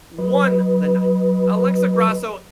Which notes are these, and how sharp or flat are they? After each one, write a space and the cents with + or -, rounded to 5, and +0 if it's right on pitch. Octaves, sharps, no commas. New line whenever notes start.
F#3 +0 B4 +0 D#5 +0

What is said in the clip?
won the night. Alexa Grasso